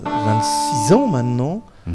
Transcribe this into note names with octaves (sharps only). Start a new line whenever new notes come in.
A3 D4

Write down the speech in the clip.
26 ans maintenant,